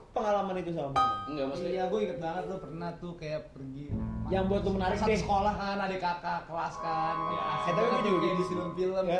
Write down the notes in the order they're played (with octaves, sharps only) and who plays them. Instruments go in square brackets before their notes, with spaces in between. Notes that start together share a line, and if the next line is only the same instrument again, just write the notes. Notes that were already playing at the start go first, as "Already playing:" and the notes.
[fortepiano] G5 D#6
[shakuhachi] C5
A4
[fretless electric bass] D1 A#1 A2
[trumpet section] G#3 B4 D#5 C6 C#6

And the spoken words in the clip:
pengalaman itu sama mantan? enggak maksudnya Iya, gue inget banget lo pernah tuh kayak pergi Yang buat lo menarik satu deh. sekolah kan, adik kakak kelas kan, kan Ya. asik Eh, tapi gue juga kayak gitu di film-film Ya.